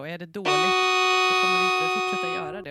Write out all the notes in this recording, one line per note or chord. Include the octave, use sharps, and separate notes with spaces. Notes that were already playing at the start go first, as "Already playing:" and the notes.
F#4 D#6